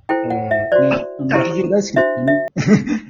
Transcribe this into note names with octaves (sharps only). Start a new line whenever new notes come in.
E4 A4 C5 G5
F#5
E5
F#4 C5 D5
E4 G4 C5
D4 F#4 C5 E5
E5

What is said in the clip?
うん。ね、あの巻き芸大好きだったね。